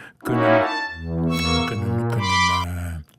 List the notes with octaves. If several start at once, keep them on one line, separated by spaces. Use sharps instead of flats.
A#3 C#4 D#4 E4 F#4
A5
E2
E2 A#3 C#6 E6
A#2
B5 C6 D6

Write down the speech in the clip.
kunnen, kunnen, kunnen uh,